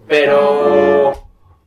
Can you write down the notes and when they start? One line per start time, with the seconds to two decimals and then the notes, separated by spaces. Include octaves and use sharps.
0.24 C2 G#3
0.58 G2 A3 F4 D5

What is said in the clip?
pero